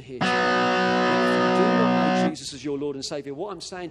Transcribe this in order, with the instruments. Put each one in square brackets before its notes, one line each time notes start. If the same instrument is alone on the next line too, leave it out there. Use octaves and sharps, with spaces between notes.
[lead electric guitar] F#3 B3